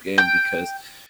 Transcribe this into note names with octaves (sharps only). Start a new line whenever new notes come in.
G5